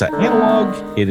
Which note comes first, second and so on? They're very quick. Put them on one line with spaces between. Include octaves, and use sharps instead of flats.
D#4 D3 G#3 D#3 B3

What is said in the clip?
an analog, it